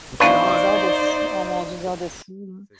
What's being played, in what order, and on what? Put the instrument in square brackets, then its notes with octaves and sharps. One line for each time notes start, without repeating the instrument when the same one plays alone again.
[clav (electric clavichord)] E2 D4 B4 [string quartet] D#4 C5 D5 [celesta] F5 C#6